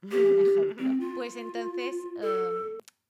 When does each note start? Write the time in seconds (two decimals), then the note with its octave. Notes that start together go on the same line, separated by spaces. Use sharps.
0.11 G4
0.79 C4
1.00 F4
2.22 A4